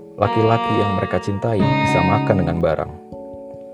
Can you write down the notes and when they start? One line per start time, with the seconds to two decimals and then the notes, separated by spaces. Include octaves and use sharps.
0.23 A#3
1.60 C#3 G#3 D#4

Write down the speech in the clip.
laki-laki yang mereka cintai, disamakan dengan barang.